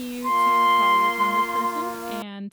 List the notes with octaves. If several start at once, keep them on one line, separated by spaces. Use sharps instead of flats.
A#3 F4 C6